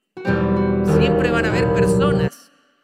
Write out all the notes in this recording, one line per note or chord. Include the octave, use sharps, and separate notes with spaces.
F#4
E2 B2 G3 C4 G4
F#4
E1 D#2 D#3 G3
F#4
C2 A#2 F#3 B3 G4
C3